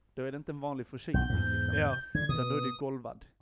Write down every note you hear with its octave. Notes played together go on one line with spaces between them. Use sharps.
B1 G6
E2 G#2
D3 G#6
B2 D#6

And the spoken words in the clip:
Då är det inte en vanlig förkylning liksom. Ja. Utan då är du golvad